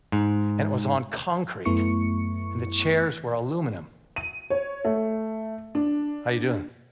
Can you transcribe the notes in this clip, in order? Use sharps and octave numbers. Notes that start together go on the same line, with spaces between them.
G#2
F#2 A3 B3 E4 C#6 C#7
D#7
C#5
A3
D4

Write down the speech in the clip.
And it was on concrete, and the chairs were aluminum. How you doing?